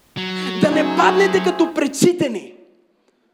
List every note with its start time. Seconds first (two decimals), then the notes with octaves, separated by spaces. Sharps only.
0.17 F#3
0.71 A3 C#4 D#4 G#4 C5
1.03 F#4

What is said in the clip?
Да не паднете като прецитени,